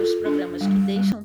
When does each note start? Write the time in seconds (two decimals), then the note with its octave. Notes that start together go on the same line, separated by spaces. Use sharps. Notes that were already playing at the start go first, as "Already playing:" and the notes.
Already playing: F4 A4
0.26 D4
0.61 G3
0.96 G3